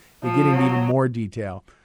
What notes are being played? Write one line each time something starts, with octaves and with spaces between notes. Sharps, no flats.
F3
F#3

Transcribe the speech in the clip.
they get into even more detail.